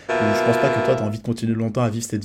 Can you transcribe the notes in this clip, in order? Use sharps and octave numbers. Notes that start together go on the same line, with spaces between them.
D#2 B2 F4 A#4 E5